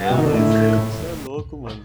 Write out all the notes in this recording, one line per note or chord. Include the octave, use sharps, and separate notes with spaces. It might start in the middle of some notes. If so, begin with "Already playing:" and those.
B2
D#3
D3
A2